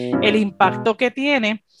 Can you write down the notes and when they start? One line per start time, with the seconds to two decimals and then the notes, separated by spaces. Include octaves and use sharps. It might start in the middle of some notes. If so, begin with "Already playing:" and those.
Already playing: B2
0.12 G2 G3 C#4 E4
0.61 B2 G#3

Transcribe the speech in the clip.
el impacto que tiene